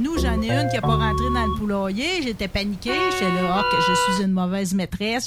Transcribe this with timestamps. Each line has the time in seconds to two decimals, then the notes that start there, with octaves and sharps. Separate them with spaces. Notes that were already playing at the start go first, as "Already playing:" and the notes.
0.17 C#2 F3 F#4
0.49 A#2 C5 F5
0.83 D2 D3 F#4 C#6
2.88 F#4 C#5
3.56 B4 F6